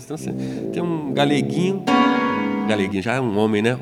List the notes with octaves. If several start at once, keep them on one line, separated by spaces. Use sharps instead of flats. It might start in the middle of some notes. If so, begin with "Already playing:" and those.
C2
A1
C#2
G#1 A#3 B3 C#4
G#2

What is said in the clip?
Então você tem um galeguinho, galeguinho já é um homem, né?